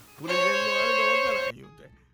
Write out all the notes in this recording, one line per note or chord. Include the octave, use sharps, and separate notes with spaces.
C5 C#5